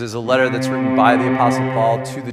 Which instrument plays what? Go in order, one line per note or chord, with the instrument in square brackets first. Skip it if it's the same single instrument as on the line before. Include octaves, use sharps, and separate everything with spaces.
[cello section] C3